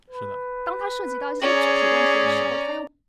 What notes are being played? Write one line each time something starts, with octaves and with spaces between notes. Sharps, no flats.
B4
C#4 G#4 D5 A#5